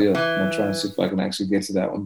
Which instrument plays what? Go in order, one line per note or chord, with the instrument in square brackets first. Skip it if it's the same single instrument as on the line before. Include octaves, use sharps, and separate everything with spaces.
[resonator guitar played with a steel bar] E3